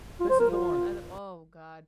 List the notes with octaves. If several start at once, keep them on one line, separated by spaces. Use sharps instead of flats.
F4
C5
A#4
F4